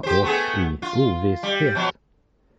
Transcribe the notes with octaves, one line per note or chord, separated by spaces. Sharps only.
G4 C5
A3 B3 G#4
F4
G3
B2 F3 F#3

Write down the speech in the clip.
oss i ovisshet?